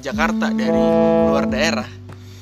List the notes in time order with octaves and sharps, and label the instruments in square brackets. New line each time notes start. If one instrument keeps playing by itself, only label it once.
[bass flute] G#3
A3
[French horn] E3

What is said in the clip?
Jakarta dari luar daerah